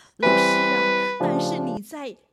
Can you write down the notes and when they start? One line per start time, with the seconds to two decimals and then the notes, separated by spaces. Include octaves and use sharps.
0.23 E3 G3 C4 B4
1.20 C#3 F3 A3 D4 G4